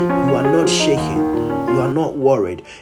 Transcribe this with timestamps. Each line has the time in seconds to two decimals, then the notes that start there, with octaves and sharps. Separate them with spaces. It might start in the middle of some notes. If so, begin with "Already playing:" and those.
Already playing: F3
0.10 C#4
0.28 C#5
0.45 G#4
0.63 F3
0.80 D#4
0.97 D#2
1.16 D#3
1.33 A#2
1.50 C#4
1.68 F4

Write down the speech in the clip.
you are not shaken you are not worried.